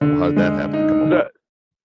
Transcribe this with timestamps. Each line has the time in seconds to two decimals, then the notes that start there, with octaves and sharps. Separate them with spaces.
0.01 D3
0.36 G#3
0.73 D#4